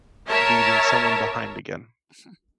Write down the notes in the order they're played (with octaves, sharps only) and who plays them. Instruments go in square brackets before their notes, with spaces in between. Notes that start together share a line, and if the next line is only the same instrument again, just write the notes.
[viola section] A#4 C#5 E5 A5